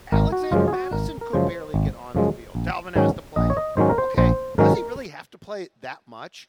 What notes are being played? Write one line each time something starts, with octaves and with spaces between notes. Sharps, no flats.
G#1 A#4
F#4
F#2 C#3 F3 G#3 F4
G#4
F#4
G#1 A#4
A#4
F#2 C#3 F3 G#3 C5
G#1
F#2 C#3 F3 G#3
A#1
G#2 D#3 F#3 C#4
A#1 D#5
C#5
D#5
G#2 D#3 F#3 C#4 C5
A#4
C5
A#1 C5
G#2 D#3 F#3 C#4 A#4